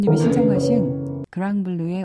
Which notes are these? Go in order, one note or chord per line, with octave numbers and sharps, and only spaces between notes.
E3 A#4
C#3
B4
C#3
B4 C#5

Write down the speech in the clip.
님이 신청하신 그랑블루의